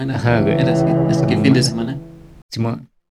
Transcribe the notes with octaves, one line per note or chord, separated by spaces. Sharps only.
C#2 E3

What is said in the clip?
Era, Ajá, güey. era así, Esa que fin de semana. Simón,